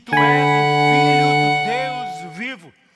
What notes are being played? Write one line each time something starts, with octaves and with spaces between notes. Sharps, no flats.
D3 F#5 G#5 B5